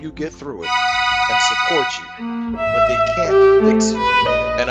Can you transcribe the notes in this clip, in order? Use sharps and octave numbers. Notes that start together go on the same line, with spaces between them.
F#5 B5 D#6
A#3
E5
G4
A3
B4
D#5